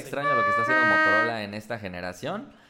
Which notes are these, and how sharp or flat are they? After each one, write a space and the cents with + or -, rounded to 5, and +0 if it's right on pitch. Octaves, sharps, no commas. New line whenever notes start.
D5 -25
D#4 +10